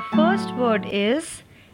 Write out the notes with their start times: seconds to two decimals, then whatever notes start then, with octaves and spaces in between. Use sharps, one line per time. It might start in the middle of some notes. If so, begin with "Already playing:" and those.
Already playing: C#6 E6
0.12 A2 F#3 A3 A5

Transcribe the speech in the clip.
first word is